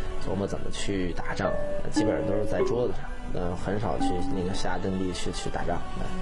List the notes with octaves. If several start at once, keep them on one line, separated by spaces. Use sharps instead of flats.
E5
B4
D5 D#5 C#6
D#4 C#5
C4 F#4 G4
C#4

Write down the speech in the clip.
琢磨怎么去打仗，基本上都是在桌子上。嗯，很少去那个下阵地去去打仗。